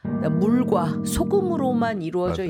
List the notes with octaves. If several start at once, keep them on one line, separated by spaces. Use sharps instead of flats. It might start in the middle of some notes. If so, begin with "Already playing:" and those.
F#2 A2 D#3 G3 A#3 D#4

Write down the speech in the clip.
물과 소금으로만 이루어져 맞아요.